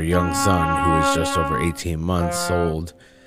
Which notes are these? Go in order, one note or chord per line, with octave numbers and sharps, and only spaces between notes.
C#4
F3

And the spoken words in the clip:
young son, who is just over 18 months old,